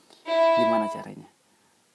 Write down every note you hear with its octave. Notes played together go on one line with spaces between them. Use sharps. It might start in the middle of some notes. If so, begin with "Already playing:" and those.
E4